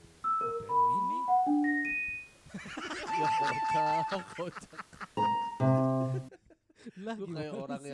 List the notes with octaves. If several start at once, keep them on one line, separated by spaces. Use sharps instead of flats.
E6
A#4
B5
F#5
D4
A#6
D#7
A5
A#5
C3